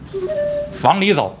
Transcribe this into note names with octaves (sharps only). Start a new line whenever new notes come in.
G4
F#4
D#5
D5